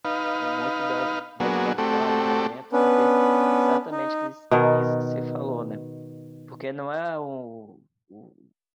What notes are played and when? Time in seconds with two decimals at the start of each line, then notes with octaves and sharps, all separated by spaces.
0.05 D#4 B4 F5
1.40 F#3 A#3 B3 D4 F#4 G#4
1.78 A3 C4 F#4 G4 A4 D5
2.73 B3 C#4 D4 B4
3.92 D#4
4.51 B2 D#3 A#4